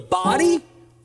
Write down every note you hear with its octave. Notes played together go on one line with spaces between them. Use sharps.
G3 G#5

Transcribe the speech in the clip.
body,